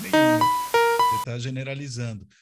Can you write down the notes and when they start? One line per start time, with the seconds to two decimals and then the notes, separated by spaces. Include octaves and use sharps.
0.13 D#4
0.41 B5
0.74 A#4
0.99 B5